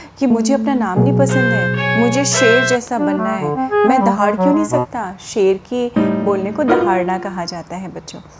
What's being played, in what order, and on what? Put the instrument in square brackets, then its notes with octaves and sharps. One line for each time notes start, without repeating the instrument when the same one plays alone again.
[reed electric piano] A3
B2 F#3 G#4
[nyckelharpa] C5
C#5 G#5
C5 E5
[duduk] D4
A3
D3
C4
G#4
C4
G3
G#3
F#3
G#3
B2
[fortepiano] A2 G3 D#4
D#4 F4 F#4 A#4 B4 D#5
F4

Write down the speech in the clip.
कि मुझे अपना नाम नहीं पसंद है, मुझे शेर जैसा बनना है। मैं दहाड़ क्यों नहीं सकता? शेर की बोलने को दहाड़ना कहा जाता है बच्चों।